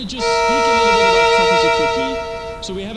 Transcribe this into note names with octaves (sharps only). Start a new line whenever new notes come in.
A#4 E5